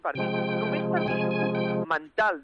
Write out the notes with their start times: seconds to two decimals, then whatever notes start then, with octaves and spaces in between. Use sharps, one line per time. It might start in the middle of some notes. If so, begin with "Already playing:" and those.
0.15 C3 F3 G#3 G5
0.97 G5
1.07 C3 F3 G#3 G#5
1.31 G#5
1.55 G5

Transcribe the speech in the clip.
partit, només per l'input mental